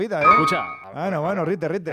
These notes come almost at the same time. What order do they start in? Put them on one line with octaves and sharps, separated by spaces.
D7 D#6 C#6 C#7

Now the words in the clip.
vida, ¿eh? Escucha. Ah, no, bueno, rite, rite.